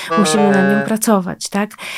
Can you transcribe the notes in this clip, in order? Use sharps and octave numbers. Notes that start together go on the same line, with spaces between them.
E3
D#3
D3
C#3